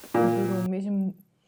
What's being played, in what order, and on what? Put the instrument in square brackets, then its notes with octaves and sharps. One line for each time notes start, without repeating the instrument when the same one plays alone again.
[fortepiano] A#2 [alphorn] A#3